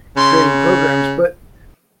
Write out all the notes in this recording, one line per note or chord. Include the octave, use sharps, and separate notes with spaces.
C#3 C6